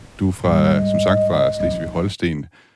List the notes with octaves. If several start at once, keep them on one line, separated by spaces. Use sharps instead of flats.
G#2 G3
D#5
F3 D#4